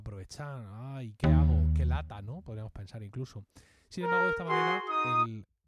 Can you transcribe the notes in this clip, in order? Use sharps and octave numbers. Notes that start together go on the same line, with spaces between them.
D#2
A#4
F#4 G#4 C6
D#4 D#6